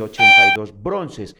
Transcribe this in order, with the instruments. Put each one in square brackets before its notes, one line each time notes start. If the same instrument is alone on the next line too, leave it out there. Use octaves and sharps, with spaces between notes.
[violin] G5